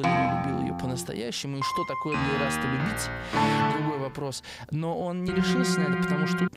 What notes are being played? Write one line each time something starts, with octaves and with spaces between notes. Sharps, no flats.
F2
C6
D#2 D#7
A#1
A2 D3 A3 A5
F3 F#3